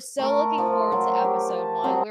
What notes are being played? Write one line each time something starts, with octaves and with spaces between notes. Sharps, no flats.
A3 A#4
F3 F4
F#3
G4
A5
F#3 C4 G4 D#5